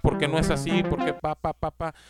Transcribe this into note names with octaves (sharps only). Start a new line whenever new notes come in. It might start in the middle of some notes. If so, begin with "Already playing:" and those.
E3 G3
C#3
E3 G3
C#3
E3 G3
F3
C4 F4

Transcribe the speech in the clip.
¿Por qué no es así? ¿Por qué pa, pa, pa, pa?